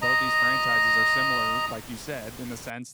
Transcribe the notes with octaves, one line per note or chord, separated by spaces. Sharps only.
D#5 A#5